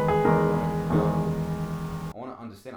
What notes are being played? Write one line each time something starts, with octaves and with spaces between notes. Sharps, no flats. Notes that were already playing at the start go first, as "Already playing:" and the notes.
Already playing: E2 D#3 G#3 B4
G#4
E2 D#3 G#3 A#4
E2 D#3 G#3